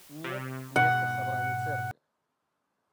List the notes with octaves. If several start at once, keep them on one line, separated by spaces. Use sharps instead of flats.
C3
G#2 B2 F#5